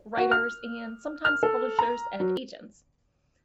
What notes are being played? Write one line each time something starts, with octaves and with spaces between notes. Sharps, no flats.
F#4
F6
F6
A4
A#5
F#3